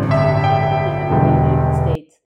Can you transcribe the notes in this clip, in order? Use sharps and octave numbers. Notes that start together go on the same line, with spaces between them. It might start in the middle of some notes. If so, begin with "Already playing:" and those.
Already playing: A1 G2 D3 G3 C4 D5
E5
G5
E1 E2 D3 G3 D4